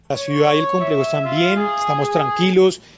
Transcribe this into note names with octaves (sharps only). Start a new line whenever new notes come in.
C#5
E5
F4
G#4
G#4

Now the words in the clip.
La ciudad y el complejo están bien, estamos tranquilos,